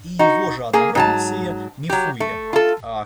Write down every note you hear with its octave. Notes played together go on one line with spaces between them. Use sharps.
D#4 F#4
A#3 G#4
G#2 F#3 A5
F#3 G4
A3
F4 A4